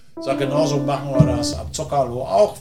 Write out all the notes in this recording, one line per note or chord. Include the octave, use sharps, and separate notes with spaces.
E4
D4
C4
D4
D4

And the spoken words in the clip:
Sag, genauso machen wir das am Zockerlo auch.